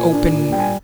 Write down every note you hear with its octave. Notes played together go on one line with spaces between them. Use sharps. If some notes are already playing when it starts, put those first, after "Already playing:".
Already playing: A#2 G#5
D4
A#2
G3 G5
G#5